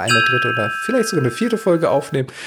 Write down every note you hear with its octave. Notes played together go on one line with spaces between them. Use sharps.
E6 G6 G#6 D#7 F7 F#7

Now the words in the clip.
eine dritte oder vielleicht sogar eine vierte Folge aufnehmen.